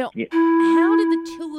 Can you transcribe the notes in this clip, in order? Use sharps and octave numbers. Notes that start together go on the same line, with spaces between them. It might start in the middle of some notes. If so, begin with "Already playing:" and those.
E4